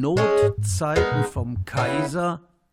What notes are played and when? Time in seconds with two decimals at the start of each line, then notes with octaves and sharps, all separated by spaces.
0.16 A#2 G#3 C#4 G#4
0.42 G#2
0.58 G#2
0.70 F#2
0.96 E2 G#3 B3 D#4 A#4
1.12 B2
1.16 A#2
1.37 F#2
1.56 F#2
1.77 A#2 C#3 E3 B3 E4